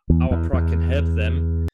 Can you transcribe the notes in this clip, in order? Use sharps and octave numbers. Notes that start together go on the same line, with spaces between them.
E2
E2
E2